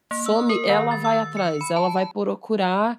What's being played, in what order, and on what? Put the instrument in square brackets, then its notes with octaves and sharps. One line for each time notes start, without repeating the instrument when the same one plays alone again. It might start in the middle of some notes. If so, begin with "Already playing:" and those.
[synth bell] A#3
E6
A#4
D#3
A6
E6
C#7
B5
A5